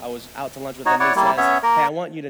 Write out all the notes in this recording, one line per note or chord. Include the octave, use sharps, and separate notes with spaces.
D#4 F#4 C#5
E4 C#5 D5 F#5
G3 A#3 E4
B3 C#4 C#5 E5
A#3 A#4